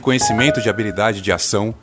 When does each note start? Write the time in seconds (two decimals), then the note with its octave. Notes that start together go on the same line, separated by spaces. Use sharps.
0.21 G#5
0.30 F5
0.38 F#6
0.47 D#5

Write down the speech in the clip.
conhecimento, de habilidade, de ação.